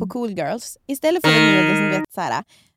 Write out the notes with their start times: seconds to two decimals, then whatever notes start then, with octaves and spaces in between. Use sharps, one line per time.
1.24 D#3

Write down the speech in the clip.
på cool girls. Istället för att nu liksom, du vet, så här,